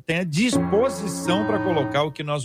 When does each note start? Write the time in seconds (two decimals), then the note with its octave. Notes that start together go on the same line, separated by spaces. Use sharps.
0.53 F2 C#4
1.24 A2 D#4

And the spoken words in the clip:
tenha disposição para colocar o que nós